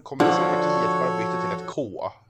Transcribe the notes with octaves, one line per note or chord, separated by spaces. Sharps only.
D3 F3 D4 F#4 A4 C#5